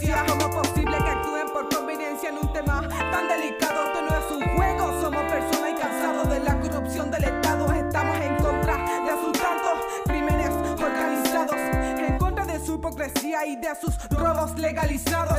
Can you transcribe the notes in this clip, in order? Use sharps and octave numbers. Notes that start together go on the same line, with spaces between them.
F4 A4
G4 A#4
A4 C5
G4 A#4
F4 A4
E4 G4
C4 E4
D4 F4
E4 G4
D4 F4
D4 F4
F4 A4
G4 A#4
D4 F4
C4 E4
C4 E4